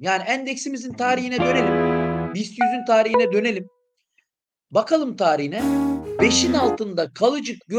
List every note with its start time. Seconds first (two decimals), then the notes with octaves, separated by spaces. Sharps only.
1.38 E2 B3 E4 F4 G#4 D5
2.61 F#5
3.14 B4
5.59 D#2 C#4
6.04 G#4
6.19 F2
6.41 B3
6.60 D4 F4 G#4 F#5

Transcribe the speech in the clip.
Yani endeksimizin tarihine dönelim. BIST 100'ün tarihine dönelim. Bakalım tarihine. 5'in altında kalıcı,